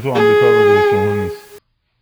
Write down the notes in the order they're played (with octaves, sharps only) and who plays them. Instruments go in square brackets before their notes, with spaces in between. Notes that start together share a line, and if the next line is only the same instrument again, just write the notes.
[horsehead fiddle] G#4